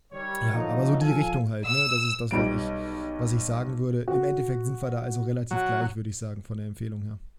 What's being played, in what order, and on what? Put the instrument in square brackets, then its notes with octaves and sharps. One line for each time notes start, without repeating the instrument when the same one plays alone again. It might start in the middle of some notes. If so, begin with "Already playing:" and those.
[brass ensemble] D#3 G3 C#5
D3 F3 F#3 A3 A#3 D#4
F3 A4 F5 G#5
[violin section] E6
[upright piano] B1 G3 D7
F#4
[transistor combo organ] F#3